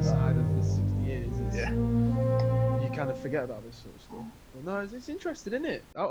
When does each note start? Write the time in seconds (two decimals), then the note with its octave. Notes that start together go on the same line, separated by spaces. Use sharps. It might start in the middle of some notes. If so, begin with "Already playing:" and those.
Already playing: C2 A#2 D#3
0.36 G1 G2
1.24 A#1 A#2 G3
1.69 A#3
2.13 A#1 A#2 C4